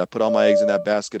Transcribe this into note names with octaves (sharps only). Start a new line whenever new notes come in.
D5